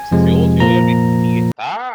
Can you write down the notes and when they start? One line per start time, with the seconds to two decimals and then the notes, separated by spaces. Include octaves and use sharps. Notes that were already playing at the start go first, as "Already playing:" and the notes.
Already playing: G#5
0.11 F2 C3 F3 G#3
0.60 A#2 F3 A#3 A#5